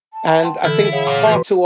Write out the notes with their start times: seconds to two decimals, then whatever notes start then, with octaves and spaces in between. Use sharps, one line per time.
0.13 A5
0.43 F#5 G5 C6
0.65 D3 E3 E4 A4
0.92 G#4 C#5 F5 F#5
1.07 A#2
1.27 E3 F#4 B4 C6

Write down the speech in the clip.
And I think far too